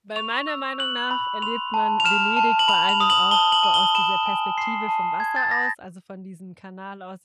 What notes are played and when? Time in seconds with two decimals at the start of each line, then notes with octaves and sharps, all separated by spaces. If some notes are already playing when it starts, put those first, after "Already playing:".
0.16 C#6 F7
0.47 E6
0.79 F#6 F#7
1.11 B5
1.42 C6 F7
1.74 A5
2.00 F7
2.05 F6 E7
2.37 A5
2.59 F#7
2.68 B5 F7
2.89 F7
3.00 D#6
3.10 F#7
3.31 A5 G7
3.52 F#7
3.63 A5
3.74 G7
3.94 B5 E7
4.26 G#5
4.58 C6 C7
4.89 A5
5.20 G#5 G#6
5.36 A6
5.51 B5 A#6